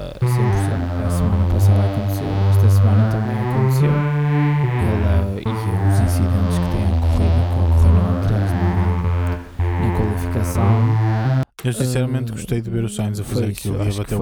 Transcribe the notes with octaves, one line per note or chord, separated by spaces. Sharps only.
B2
G2
F2
F2
F2
G2
A2
B2
C3
D3
B2
F2
E2
A2
G2
F2
E2
E2
E2
F2
E2
F2
G2
A2
G2
F2
F2
F2
F2
F2
G2
A2
C3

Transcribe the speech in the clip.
a 100%. Já a semana passada aconteceu, esta semana também aconteceu. Ele, eh, e os incidentes que têm ocorrido, que ocorreram entre eles na, na qualificação. Eu sinceramente eh, gostei de ver o Sainz a fazer isso, aquilo e a bater